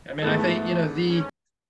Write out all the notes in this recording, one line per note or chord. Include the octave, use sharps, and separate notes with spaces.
G#2 G#3 A3 B3 E4 A4
C#4